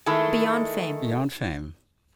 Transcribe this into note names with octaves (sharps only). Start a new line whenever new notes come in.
D#3 G#3 A3 E4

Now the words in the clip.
Beyond Fame. Beyond Fame.